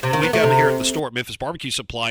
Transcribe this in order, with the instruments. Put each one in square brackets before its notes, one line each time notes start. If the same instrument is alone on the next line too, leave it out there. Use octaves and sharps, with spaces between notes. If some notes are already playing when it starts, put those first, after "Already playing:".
[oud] C3
D#3
B3
A3
C3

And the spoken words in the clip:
we've got them here at the store at Memphis Barbecue Supply.